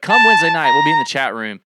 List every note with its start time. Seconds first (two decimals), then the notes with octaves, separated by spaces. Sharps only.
0.11 A5
0.64 A#5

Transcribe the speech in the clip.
come wednesday night we'll be in the chat room